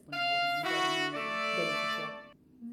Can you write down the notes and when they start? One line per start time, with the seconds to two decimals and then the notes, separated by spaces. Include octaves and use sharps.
0.13 F5
0.63 E4 F#4
1.14 A3 D5